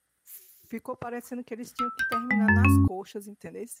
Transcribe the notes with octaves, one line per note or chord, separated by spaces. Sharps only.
E6
G6
D#6
G#3
F#2
C#4